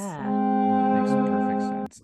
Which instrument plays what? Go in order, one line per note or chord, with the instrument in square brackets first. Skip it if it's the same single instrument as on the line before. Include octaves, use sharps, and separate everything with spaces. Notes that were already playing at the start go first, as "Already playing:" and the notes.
[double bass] G#3 C4